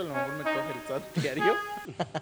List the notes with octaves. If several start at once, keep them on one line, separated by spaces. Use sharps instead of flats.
C#4
D#4
G#4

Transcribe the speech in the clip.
a lo mejor me coge el SAT diario.